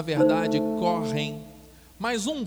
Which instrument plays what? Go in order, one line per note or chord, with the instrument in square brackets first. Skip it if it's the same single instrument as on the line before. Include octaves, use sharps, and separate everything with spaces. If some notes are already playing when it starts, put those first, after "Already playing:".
[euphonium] A3 [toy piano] D#4 C5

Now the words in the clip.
verdade correm, mas um